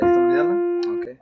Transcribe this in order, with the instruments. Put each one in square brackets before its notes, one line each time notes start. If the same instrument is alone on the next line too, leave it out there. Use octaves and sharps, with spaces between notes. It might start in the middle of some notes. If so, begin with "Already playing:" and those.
[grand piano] F4